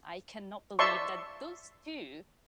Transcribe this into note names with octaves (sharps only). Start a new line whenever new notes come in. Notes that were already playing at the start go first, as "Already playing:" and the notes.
D5 E5 A5 C6 C#6